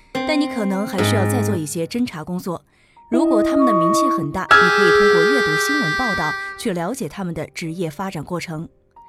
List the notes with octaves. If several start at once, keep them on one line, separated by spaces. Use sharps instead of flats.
C4
G#2
E4 D#5
C#6
G4 G#4 E6 F6 G#6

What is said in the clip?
但你可能还需要再做一些侦查工作。如果他们的名气很大，你可以通过阅读新闻报道去了解他们的职业发展过程。